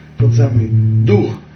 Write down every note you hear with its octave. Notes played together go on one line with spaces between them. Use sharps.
A#2
A2